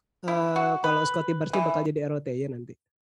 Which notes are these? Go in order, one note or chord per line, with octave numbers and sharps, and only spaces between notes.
E4
F#4
B4
E3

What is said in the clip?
eh, kalau Scotty Barnes nih bakal jadi ROT ya nanti?